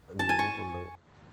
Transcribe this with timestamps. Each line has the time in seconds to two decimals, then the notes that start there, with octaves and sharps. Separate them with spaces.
0.19 A5
0.29 G#5
0.39 C#6